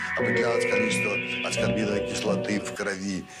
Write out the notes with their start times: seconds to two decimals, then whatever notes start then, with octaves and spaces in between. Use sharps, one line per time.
0.19 B1 A#2 F#3 A#3 B4
0.36 A#4
0.53 B4
0.71 B4
0.88 B1 A#2 F#3 A#3
1.57 B1 A#2 F#3 A#3 D5
1.92 B4
2.27 B1 A#2 F#3 A#3 D5